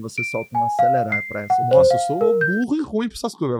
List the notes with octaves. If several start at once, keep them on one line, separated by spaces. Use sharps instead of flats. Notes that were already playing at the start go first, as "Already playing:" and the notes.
D7
G#5
F5
C7
F#5
C5
F5
A#4
G6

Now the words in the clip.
Você solta um acelerar para essa aqui. Nossa, eu sou burro e ruim pra essas coisas.